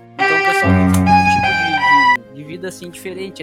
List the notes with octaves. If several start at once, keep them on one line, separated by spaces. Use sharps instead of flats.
G4
F#2
G#5
G5
B5